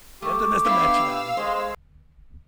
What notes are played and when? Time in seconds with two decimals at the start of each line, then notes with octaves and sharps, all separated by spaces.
0.22 A3 G4
0.65 B3 D4 E4 F5 E6
1.37 G#3 C5